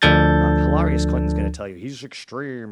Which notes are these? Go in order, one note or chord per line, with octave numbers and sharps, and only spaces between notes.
D2 F3 D4 A4 G6 A6